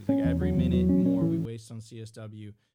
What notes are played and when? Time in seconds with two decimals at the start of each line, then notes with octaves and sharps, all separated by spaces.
0.09 C#4
0.24 E2
0.41 F#3
0.57 E2
0.73 F#3
0.89 C#4
1.06 C#4
1.22 E3